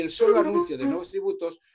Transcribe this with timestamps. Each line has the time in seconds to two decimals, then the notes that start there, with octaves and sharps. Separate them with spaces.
0.20 A#4
0.26 G#4
0.35 F4
0.43 D#4
0.53 F4
0.81 C#4